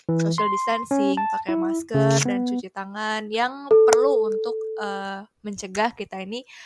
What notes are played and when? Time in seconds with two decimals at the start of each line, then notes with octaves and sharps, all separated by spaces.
0.09 E3
0.38 C6
0.91 C#4
1.17 A5
1.49 E4
1.94 C#3
2.25 B3
3.71 A4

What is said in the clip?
social distancing, pakai masker dan cuci tangan yang perlu untuk uh, mencegah kita ini